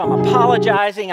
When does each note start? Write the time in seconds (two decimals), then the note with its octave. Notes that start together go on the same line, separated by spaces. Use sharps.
0.04 C3 D#3 F#3 G#4
0.20 G#4
0.26 G4
0.48 G#4